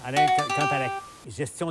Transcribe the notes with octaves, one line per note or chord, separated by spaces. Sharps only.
F#4
F#4
D5
G4
G4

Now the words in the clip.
Alain, quant à la gestion